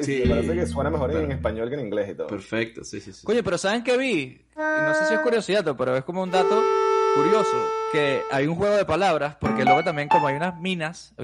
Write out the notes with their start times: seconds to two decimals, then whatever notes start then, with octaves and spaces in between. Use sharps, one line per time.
0.25 E2 A#3
4.58 D#4
6.32 G4 A4
9.46 A2
9.67 F#5
10.11 A5